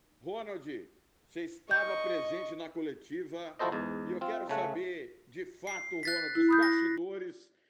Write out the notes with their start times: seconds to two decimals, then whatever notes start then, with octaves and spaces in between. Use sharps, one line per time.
1.71 D#5 C#6 G6
3.59 F3 E4 F#4 A4 C5 D#5
3.72 E2 G#2
4.21 C4 F4
4.49 C#3 A3 F#5
5.67 C7
6.03 F#6 A6 B6
6.35 E4
6.48 B5 D#6 G6
6.63 A#6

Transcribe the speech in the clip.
Ronald, você estava presente na coletiva e eu quero saber, de fato, Ronald, os bastidores